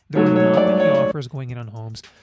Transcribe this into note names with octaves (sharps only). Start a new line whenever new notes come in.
G#2 F#3 A3 C#5
C#5
D5
C#5